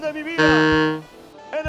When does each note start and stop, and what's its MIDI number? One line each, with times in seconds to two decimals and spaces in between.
0.38 0.98 51